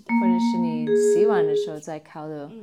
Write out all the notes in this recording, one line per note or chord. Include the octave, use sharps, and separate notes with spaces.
A#3
G#4